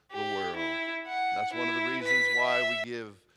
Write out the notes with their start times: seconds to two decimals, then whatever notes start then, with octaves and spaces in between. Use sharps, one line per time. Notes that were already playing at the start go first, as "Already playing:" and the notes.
0.12 G4
0.57 E4
1.07 F#5
1.54 E4
2.03 B4 B6
2.40 E5